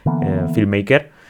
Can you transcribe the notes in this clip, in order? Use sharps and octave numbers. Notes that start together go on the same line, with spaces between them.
D3 E3 A#3 B3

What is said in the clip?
eh, filmmaker?